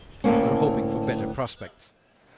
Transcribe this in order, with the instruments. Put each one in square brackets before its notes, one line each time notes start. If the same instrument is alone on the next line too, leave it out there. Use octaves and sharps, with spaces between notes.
[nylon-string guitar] D2 A2 A#3 C#4